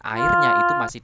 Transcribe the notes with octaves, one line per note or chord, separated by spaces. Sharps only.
F4